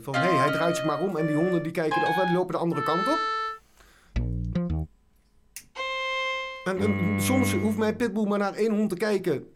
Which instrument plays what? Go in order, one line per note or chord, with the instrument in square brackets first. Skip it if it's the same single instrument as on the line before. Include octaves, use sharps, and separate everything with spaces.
[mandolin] C4 C#4 F4 [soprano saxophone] D#5
[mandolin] C#4
[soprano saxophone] D5
[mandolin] C5 [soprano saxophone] G#5
[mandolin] F#5
[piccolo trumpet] A4
[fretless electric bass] A#1
F3
D#2
[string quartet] C5
G2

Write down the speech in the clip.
van... hé, hey, hij draait zich maar om en die honden die kijken, of die lopen de andere kant op. En, en soms hoeft mijn pitbull maar naar één hond te kijken...